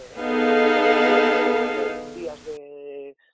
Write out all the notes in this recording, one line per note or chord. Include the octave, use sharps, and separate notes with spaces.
B3 D#4 G#4 A4 F5